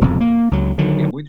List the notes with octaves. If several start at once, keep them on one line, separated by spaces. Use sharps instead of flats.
E1 F2
A#3
C#2 F#3
D3 D#3 F#3